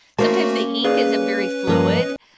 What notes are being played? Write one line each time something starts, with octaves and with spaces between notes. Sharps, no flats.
A3 A#3 C#4 F#4 C5 A5
G#4 B4 D5 F5
G2 F3 A#3 C#4 D#5